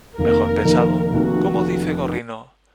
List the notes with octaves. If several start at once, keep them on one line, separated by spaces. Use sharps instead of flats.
F1 F2 D#3 A#3 A#4
F1 F2 D#3 A#3
F1 F2 D#3 A#3 F#4